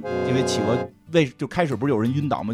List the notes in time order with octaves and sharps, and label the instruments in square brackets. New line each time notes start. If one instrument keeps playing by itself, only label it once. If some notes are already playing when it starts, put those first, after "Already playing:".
[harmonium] F#2 B2 G#4 C5 F5 G#5